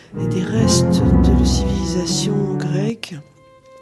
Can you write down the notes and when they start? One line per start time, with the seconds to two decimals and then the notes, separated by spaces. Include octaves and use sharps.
0.12 A#1 D#3 G#3
0.53 F1 F2 C3 F3 G#3 C4
0.96 C2 F2 B2 E3 B3 C#4
1.46 E3
2.06 D3 F#3
2.47 D3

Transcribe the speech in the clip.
et des restes de la civilisation grecque,